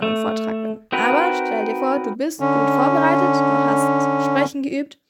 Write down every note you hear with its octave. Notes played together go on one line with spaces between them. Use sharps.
A3
C4 D#4 F#4 A#4 B4
D3 C#4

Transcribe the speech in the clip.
einem Vortrag bin. Aber stell dir vor, du bist gut vorbereitet, du hast Sprechen geübt,